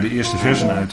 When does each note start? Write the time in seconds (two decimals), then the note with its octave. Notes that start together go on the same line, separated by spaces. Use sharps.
0.24 F4
0.40 F2 G#2 F#3
0.58 F3 B4 E5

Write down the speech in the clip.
de eerste versen uit